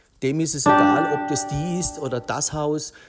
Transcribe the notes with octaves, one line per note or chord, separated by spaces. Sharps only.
D4 G4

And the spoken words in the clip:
Dem ist es egal, ob das die ist oder das Haus,